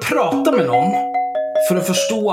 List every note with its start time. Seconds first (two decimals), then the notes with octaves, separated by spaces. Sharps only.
0.12 B4
0.32 C#4
0.53 B4
0.73 F#5
0.93 F#5
1.14 F#5
1.35 D#5
1.55 D#5
1.77 C#5
1.97 C#5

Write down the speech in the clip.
prata med någon för att förstå